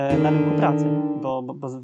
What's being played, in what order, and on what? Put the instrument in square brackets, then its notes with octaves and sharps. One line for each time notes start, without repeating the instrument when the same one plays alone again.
[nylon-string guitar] D3 D#3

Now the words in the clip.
na rynku pracy. Bo, bo, bo,